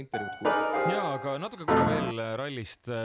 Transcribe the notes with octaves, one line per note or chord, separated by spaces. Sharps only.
F#5
D#4 G#4 A#4 B4 D5
G4 G#4 C5 F5
F2 B2 A3 D#4 B5
B1